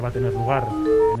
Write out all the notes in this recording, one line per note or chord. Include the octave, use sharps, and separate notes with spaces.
G4
G5
G#5
D#4
A4
A#5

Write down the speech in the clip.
va a tener lugar en